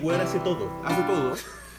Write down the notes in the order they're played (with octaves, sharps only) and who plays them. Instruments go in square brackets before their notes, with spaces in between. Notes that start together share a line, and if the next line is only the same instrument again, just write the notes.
[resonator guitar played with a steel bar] C3 E3 G3
B2 G3 D4 F4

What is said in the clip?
weón hace todo. hace todo.